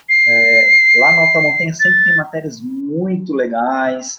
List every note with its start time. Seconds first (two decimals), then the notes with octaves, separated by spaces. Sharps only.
0.09 C7
1.80 A6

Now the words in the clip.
é, lá no Alta Montanha sempre tem matérias muito legais.